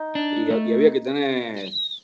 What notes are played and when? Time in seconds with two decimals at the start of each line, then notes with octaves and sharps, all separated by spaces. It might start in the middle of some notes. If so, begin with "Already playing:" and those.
Already playing: D#4
0.15 D4
0.50 A3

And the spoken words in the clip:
y, había que tener